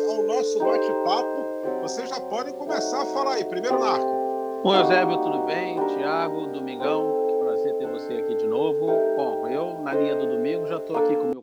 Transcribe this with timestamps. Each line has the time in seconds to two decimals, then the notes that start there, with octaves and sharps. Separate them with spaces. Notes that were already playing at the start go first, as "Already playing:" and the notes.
Already playing: D4 A4 C5
0.60 D#4 G4 C5
1.63 F#3 C4 G4 D5
2.67 A3 D#4 F#4
3.70 C4 G4 D5
4.73 G3 A#3 D#4 F#4
5.77 G3 D4 G4 A#4
6.80 C4 D#4 A4
7.83 D4 A4 C5
8.87 A3 D#4 G4 A#4
9.91 D4 A4 C5 D#5
10.94 A#3 D4 A4